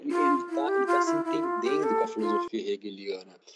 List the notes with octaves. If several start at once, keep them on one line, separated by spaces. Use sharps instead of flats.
F4
E4
G4
F4
E4
E4
F4
G4
A4
F4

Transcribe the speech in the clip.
Ele está ele tá se entendendo com a filosofia hegeliana.